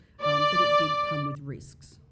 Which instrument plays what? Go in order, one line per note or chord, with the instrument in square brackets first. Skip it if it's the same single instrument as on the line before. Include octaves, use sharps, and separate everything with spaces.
[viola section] D5